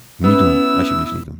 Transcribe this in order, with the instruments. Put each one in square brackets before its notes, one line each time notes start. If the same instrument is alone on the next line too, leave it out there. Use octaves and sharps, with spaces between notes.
[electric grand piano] B3 [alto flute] C#4 [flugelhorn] E4 [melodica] E6